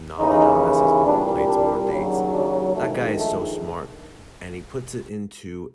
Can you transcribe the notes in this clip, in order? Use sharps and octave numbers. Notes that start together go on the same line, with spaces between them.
D#2 C#3 E3 D#4
C2 A#2 G3 D4
D4
D#2 C#3 F#3
D4
A#1 G#2 D#3 G#3 A3
A3